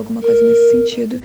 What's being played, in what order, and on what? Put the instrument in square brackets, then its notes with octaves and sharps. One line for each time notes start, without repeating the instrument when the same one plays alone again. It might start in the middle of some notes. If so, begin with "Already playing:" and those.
[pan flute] A#4